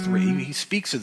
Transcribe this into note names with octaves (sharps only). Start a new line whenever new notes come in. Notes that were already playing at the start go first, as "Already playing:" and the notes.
Already playing: F#3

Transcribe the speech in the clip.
3, he speaks of